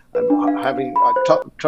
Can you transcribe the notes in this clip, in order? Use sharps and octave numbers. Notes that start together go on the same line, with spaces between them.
B4
D4
F5
B5
C5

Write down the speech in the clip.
I'm having a tough,